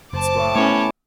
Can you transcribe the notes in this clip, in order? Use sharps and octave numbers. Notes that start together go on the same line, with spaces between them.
F#1 C5 A5 D6
A2 E3 A3 B3 C#4 C#5